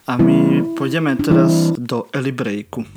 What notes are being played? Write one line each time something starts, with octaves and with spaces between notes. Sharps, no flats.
E3 G3 B3 E4
D4
E3 G3 C4 E4